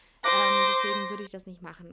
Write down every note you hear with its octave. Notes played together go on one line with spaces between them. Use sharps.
C5 D6 A#6